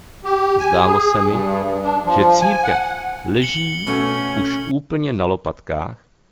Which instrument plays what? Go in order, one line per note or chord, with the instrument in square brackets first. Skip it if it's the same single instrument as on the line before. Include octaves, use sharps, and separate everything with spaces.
[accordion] G4
G#5
G#4
G2
D4
F3
G#5
F#5
[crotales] C#7 F#7 G7
[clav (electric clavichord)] B2 A3 F#5 [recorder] C#4